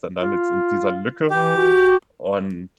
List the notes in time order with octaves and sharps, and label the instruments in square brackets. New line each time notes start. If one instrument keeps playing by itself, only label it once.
[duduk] F4
[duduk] E3 [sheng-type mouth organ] G4
[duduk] F#4